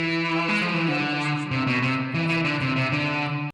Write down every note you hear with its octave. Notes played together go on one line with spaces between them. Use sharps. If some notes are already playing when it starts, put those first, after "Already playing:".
Already playing: E3
G#3
F3
E3
D3
C3
B2
C3
E3
E3
D3
C3
C3
D3